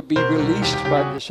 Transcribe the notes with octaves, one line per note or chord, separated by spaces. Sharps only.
B2 A#4 C5
C2
D#2 G4
G4
C#3 G4
F#4 G#4